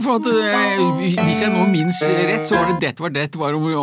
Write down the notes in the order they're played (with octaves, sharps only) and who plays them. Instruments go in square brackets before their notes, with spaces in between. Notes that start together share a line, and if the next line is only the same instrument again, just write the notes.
[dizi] D#4
[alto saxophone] C4 [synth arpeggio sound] D#5 F#5 D6 [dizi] B5
[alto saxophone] C4
[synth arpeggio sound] G2 E5 [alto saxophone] A3 [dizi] F#5
[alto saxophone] D#3
[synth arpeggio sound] D#2 C5 G#6 [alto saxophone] F4 [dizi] B5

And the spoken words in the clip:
For at, eh, hvis jeg nå minnes rett, så var det det var det var om,